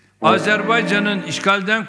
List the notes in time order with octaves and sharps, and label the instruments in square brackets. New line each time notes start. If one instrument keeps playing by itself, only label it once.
[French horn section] A2 [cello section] F3 C4 D#4 A4 D5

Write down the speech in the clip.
Azerbaycan'ın işgalden